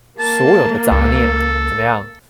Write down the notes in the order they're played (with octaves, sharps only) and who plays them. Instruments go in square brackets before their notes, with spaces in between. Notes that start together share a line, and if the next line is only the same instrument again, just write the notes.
[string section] A#3 [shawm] A5
[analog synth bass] C#2 [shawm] A4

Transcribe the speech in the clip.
所有的杂念，怎么样？